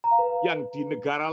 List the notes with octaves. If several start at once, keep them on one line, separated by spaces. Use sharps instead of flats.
A#5
F5
B4